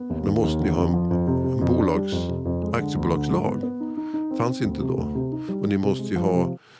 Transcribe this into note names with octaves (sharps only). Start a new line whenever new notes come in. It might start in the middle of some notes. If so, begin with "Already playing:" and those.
Already playing: B3
D#2
D#3
D#2
D3
F2
F3
F2
C3
C3
F2
D4
G3
F2
C3
F2
G#3
D3
D2
D3
G#2
B3
B3
D#4
D#4
D#4
C4
C4
D2
C3
D2
C3
D#4
G3
G3
C3
G#3
F3
C3